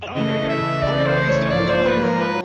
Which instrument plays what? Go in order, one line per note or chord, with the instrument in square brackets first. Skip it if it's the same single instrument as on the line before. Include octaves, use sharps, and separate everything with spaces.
[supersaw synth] C#3 E3 A3 [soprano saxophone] D#5
[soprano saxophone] E5
D5
C5
C#5
[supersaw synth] G#2 F3 A#3 [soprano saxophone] D5
[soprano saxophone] C5
B4
A#4
B4